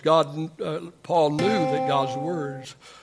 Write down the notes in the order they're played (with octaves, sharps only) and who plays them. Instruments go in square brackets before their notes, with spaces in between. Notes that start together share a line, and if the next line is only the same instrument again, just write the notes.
[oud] C4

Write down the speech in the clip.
God, uh, Paul knew that God's words